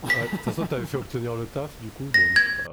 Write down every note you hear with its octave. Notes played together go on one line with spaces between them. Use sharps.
B6
A#6
G#6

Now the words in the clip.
de toute façon, tu avais fait obtenir le taf, du coup, bon, mais c'est pas